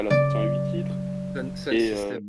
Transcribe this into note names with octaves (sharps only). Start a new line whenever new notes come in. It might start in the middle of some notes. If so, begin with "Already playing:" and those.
C#3 F#3 D5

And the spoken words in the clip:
elle a sorti un 8 titres. Sun Et, System,